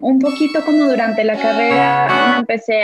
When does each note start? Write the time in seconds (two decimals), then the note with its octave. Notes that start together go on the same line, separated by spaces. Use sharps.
0.25 C#6 E6
0.58 E5
1.34 C#4 F#4
1.70 C#3 E4 C#5
2.09 A3 B3 C#4 D4 F#4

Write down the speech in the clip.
Un poquito como durante la carrera me empecé